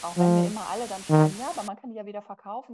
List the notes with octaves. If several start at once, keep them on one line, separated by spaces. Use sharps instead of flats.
F3
D#3